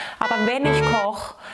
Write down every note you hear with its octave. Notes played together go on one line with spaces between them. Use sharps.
B4
D2 E4 A4
A#4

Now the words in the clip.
aber wenn ich koche,